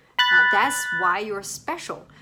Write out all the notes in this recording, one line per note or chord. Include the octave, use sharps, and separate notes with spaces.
B5 F#6 A6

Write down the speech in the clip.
然后 that's why you're special。